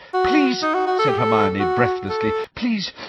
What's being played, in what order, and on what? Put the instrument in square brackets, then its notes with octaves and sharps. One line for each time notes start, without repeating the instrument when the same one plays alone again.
[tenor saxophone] F#4
D#4
F#4
F#4
A4
G4
A4
F#4
A4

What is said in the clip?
Please, said Hermione breathlessly, please,